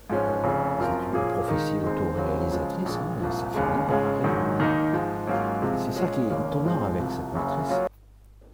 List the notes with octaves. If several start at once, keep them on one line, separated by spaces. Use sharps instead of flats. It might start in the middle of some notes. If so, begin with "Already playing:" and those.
G#2 F3 G#3 C#4
F1 F2 C#3
F#2 F3 C4 F4 A#4
A#2 F3 A#3 C#4 G#4
D#3 G#3 D#4 A#4
D#2 D#3 G#3 C4
D#2 C#3 F#3 C4
C#3 F3 G#3
A#1 A#2 G#3
C2 A#2 F3
F1 D#2 C#3 G#3
C#3 G#3 C#4 F4
A#1 G#2 D#3 F#3
D#2 D#3 A#3 D#4
G#2 F3 G#3
G#2 F#3 A#3 C#4 F4
C3 F3 G#3
A#2 G#3 C#4 G#4
F1 D#2 D#3 A#3 C#4
G#2 F3 G#3 C4
C2 C3 F3
F#1 F#2 C#3 F#3 A#3
F#3 A#3 C#4 F4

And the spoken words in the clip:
euh, c'est une prophétie autoréalisatrice. hein, ça finit par arriver. Et c'est ça qui est étonnant avec cette matrice.